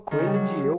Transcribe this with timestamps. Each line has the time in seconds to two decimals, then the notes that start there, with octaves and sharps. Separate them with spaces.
0.11 D#3
0.19 C#3
0.26 G3
0.34 F#3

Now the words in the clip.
coisa de eu